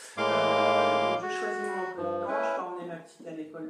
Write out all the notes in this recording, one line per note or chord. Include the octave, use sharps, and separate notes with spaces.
A2 G#3 A#3 F5 C6 D6
F#4
G2 F3
C#4 E4 B4